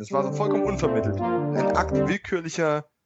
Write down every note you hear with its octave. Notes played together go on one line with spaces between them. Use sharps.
G3 C4
D3
G3 D4 G4
C2
A#2 A3 C4
G2
F3 A#3 F4
D3
G3 A#3 D#4
D#2
D3 G3 C4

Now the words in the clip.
Es war so vollkommen unvermittelt. Ein Akt willkürlicher